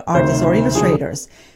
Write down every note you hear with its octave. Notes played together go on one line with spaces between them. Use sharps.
D2 C3 D#3 C5
D3 F3 G#4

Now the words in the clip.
artists or illustrators,